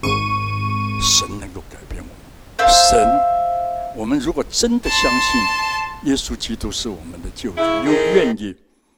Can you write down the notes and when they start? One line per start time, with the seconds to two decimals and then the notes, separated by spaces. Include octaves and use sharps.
0.03 G#1 C#6 D#7
2.59 C5 E5 F5 A5
4.85 A5 C6
7.57 C#3 E4
7.86 A2 D#3 C4 G#4 A#4 D#5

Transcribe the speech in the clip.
神能够改变我们。神，我们如果真的相信耶稣基督是我们的救主，又愿意